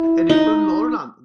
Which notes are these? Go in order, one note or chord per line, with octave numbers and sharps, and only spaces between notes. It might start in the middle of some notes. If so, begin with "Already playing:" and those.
Already playing: E4
D#4